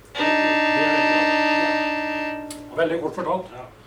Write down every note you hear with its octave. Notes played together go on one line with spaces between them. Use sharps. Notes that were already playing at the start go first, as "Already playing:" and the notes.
D4 D#4